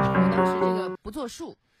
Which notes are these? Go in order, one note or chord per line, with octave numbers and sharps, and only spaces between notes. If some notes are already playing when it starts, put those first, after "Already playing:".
Already playing: C2
F#2
F#3
F#3